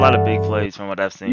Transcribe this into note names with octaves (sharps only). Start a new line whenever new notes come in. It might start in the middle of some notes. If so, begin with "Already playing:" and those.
Already playing: G2 E3 B3 A4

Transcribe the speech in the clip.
lot of big plays from what I've seen.